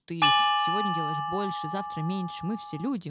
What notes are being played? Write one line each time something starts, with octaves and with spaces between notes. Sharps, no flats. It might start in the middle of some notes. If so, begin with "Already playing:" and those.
G#5 D6 A6 E7 F#7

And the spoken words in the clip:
ты сегодня делаешь больше, завтра меньше. Мы все люди,